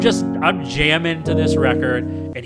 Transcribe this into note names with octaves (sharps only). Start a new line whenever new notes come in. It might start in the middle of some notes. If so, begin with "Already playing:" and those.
Already playing: A#2 F#3 C#4
F#2 D#3 A#3 D#4 A#4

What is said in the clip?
just I'm jamming to this record, and